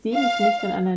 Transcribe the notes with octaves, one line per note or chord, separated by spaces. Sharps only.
F5